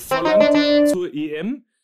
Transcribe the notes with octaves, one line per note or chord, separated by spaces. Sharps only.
C4
D#4
D4
D4